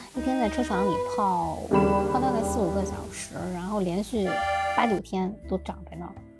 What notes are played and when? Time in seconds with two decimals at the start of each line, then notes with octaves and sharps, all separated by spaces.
0.18 D#4
0.73 B4
1.71 D#2 C#3 G3 D4 B5 E7
4.25 D5 F5 G5